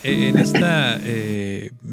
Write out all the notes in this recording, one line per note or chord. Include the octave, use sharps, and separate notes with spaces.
D3 G3 G#3 E4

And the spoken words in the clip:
eh, en esta, eh,